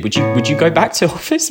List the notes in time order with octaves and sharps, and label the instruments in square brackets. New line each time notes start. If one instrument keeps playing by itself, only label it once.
[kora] A2 B3 [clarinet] C#5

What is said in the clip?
Would you would you go back to office?